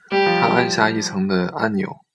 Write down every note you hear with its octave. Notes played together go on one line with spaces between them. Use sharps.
G3 G4
F3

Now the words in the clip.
他按下一层的按钮，